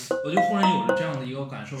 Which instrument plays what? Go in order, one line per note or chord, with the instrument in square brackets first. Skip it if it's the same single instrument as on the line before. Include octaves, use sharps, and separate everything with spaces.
[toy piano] C5
F5
A#5
C5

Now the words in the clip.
我就忽然有了这样的一个感受。